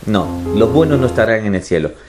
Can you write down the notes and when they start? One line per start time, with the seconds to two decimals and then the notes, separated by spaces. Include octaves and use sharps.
0.24 F2
0.46 G#4
0.68 F2
0.91 F4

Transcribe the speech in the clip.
No, los buenos no estarán en el cielo.